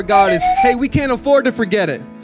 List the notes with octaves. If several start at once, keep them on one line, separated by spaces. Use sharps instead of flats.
G5
E5
F#5
G5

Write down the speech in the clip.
God is. Hey, we can't afford to forget it.